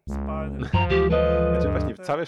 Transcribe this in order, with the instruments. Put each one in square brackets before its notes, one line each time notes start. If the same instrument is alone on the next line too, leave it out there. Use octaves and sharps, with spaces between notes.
[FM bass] C#2
[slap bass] F#2 [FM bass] F3 [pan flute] A#5
[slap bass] D2 E3 G#3 [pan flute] G4
[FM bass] F3 [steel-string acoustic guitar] A4 D#5 [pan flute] B4
[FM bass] G2